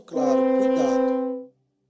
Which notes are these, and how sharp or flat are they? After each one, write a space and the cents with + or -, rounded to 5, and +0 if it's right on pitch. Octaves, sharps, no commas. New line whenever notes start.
C4 +0 B4 +15